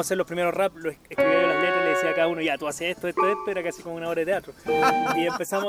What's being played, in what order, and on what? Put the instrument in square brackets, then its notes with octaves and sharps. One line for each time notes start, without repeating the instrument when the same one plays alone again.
[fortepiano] C#4 [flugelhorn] F#4 [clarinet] C#5
[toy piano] F#4 G#4 A5
[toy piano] A#4 [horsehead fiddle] G5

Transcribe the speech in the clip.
hacer los primeros rap, lo escribía yo las letras, le decía a cada uno, ya, tú haces esto, esto, esto, era casi como una obra de teatro. Y empezamos